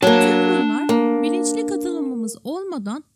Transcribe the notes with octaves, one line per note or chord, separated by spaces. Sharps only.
F#3 A#3 D4 A5
A#3